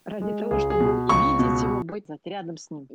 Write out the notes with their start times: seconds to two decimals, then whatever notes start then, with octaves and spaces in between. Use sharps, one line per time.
0.22 G#3
0.51 C#2 G#4
0.70 G#4
0.80 B2
1.09 C#2 C#6
1.39 B2